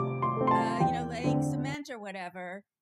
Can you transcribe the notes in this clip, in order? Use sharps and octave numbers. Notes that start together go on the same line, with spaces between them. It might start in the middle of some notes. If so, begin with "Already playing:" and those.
Already playing: C3 C4 D6
C6
A3 C4
C6
A5
E2 G5
D3 C4